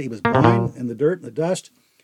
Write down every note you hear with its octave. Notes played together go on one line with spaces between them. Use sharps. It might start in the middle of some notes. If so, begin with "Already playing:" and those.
A#3
C3
A#2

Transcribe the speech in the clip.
He was blind in the dirt and the dust.